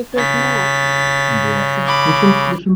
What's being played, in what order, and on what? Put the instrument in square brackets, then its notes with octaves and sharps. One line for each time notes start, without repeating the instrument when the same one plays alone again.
[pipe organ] C#3 [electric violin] A6 B6
[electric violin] B5 D6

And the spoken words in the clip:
aquilo que não é. Boa. Deixa-me deixa